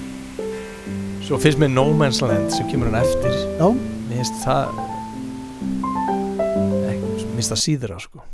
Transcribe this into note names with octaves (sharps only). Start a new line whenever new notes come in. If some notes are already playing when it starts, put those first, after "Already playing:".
Already playing: C2
G3 A4
G2
C3 G4
D2 A4
E3 D5
G5
E2
C5
G3 D5
A2
A3 A5
G5
A2 C6
G5
A5
C3
C2
C6
A5
G3 G5
E5
G2
C5
A3 A4